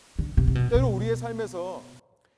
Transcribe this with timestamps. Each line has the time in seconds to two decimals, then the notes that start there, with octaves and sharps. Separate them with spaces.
0.19 D3
0.37 C3
0.48 C3
0.55 B2
0.74 B2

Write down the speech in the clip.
때로 우리의 삶에서